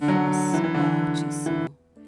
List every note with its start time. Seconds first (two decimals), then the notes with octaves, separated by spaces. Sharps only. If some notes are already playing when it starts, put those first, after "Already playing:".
Already playing: D3
0.08 F#3
0.53 E3
0.64 E3
0.74 D3
1.46 E3